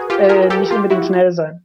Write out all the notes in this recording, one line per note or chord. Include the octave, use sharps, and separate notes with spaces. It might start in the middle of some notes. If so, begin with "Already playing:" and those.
Already playing: F#4 G#4 A#4 B4
F4 G4
G#4 A#4
G4 A4
F4 G4
E4 F#4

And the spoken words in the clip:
äh, nicht unbedingt schnell sein.